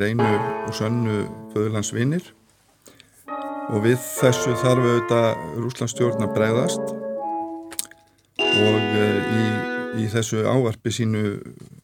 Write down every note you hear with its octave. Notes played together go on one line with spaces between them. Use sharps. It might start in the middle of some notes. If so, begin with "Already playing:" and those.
A2 A3 G#4
C#4 D4 D#5
E2 F4 A4 C#5 D#5 F5 C#6
A#5
C#3 G3 A3 C#5
E4 G#5
B3 E4 F#4 G#4 F7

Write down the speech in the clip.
reynu og sönnu föðurlandsvinir. Og við þessu þarf auðvitað Rúslandsstjórn að bregðast og uh, í, í þessu ávarpi sínu